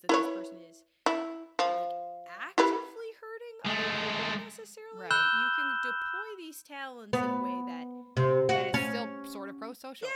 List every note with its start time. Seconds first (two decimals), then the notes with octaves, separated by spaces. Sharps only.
0.09 E4 B4 C#5
1.06 E4
1.59 F3
2.58 E4 G4 B4
3.66 G#3 A3
5.11 B5 E6 F#6 G6 E7 G7
7.13 B3
8.17 C3
8.49 F#4
8.74 C#4